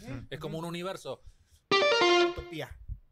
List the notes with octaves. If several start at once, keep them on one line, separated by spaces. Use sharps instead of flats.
G4
D5
A#4
F4